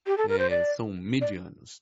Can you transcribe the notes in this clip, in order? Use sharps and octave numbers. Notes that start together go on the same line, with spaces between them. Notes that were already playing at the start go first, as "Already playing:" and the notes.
G4
A4
A#4
C5
D5
D5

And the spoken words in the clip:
é, são medianos,